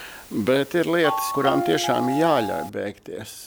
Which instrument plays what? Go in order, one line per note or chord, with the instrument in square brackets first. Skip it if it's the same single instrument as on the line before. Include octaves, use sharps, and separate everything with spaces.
[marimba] G5 A5 [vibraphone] C#6
[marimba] F4 G5 [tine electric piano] F5
[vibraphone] G#5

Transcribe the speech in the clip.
Bet ir lietas, kurām tiešām jāļauj beigties.